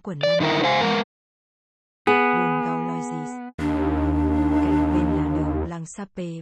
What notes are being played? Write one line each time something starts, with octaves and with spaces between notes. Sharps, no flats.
D5
D3 D#3 E4 A#4
C5 F5 G#5
G#3 B3 A#4
B3 G#4
D#2 D4